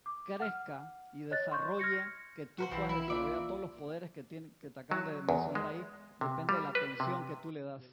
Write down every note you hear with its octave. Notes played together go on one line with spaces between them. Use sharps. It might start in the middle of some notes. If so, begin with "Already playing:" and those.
D6
F#5 F6
C#5 D#5 F#6 A6
C6 C#6 G6
F6 G#6 A#6 C#7
F#4 A#4 C5
B1 E3 F3 C4 E4
E4
E3 A#3 F4 D5 E5
F#3
E2
G#3
C3
G3
B4
C3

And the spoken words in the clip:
crezca y desarrolle, que tú puedas desarrollar todos los poderes que, tiene, que te acaban de mencionar ahí, depende de la atención que tú le das.